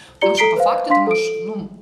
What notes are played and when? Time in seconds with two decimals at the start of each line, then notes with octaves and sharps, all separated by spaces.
0.21 F4 G4 D5 A#5 C#7 G7
0.37 A4 A#5 B6 C7 D7 G7
0.56 B4 C5 F5
0.89 D4 F5 C6 B6
1.07 A4 D7